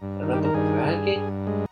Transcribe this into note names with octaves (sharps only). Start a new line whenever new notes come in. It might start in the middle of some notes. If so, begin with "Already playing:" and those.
Already playing: G2
D#3
G4
A#4
G2 G#4
G2
G2
G#3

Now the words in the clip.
Al rato pasa alguien,